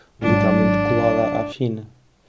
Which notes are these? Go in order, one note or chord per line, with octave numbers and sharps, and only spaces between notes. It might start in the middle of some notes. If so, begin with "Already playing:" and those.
G#1 G#2 F#3 D4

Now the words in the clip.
literalmente colada à, piscina.